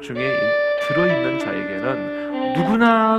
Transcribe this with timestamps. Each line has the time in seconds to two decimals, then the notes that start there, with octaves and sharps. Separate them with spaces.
0.16 D5
0.78 D5
1.09 E4
1.40 D4
2.32 C4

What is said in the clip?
중에 들어 있는 자에게는 누구나